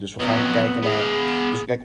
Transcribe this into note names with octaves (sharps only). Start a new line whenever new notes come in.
F2 F#3 B3
B3 G#4 F5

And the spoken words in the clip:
Dus we gaan kijken naar. Dus kijk,